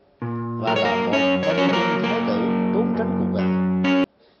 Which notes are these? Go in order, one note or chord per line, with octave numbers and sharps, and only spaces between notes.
A#2
F#3 A#4
C#5
A#3 A#4
F#2 C#4 C#5
C#5
A#4
F#3 C#4 C#5
C#5
A#3 A#4
F#2 A#3 A#4
F#3
F#2
F#3
C#4 C#5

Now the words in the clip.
và là một đông cung thái tử trốn tránh cuộc đời.